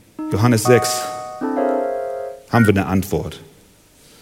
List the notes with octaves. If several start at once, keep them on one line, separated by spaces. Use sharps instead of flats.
D#4
D#5 F#5 C#6 D#6
C4 D4 E4 A4 A5
G#4 A#4 C5 C#5 E5 F5
F6 F#6 A#6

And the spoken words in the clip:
Johannes 6 haben wir eine Antwort.